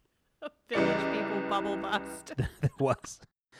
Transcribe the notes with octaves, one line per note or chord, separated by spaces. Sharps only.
C#2 E3 G3 D5 C#7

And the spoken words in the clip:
A village people bubble bust. There was.